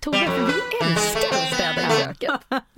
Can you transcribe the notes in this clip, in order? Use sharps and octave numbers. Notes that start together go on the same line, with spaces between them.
G3
F2
B4
E3
G#3
A3
C4
B3
B3
A3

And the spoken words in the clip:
Tove, för vi älskar att städa Ja. i köket.